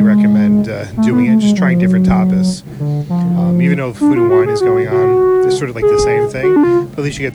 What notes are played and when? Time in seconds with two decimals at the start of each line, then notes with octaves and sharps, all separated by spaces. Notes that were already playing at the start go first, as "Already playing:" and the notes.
Already playing: G#3
0.97 A3
1.12 B3
1.27 A3
1.42 G#3
1.57 F#3
1.69 F3
1.82 F#3
2.79 D3
3.09 F3
4.01 D4
4.16 F4
4.30 F#4
4.46 G#4
4.60 F#4
4.91 F#4
5.82 G#4
6.43 F#4
6.56 D4
6.63 F4